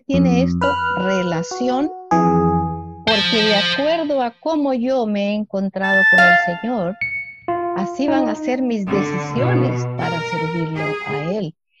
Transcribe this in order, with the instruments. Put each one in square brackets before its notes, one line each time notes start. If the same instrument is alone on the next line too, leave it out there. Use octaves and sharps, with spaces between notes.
[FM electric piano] F2
B4 F6 F#6
F#4
F2 E3 G#4
[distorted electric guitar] C5 A5
[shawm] A5
[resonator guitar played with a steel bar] F5
[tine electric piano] C#7
F4
D#4
[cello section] D3
B2
A#4
G#4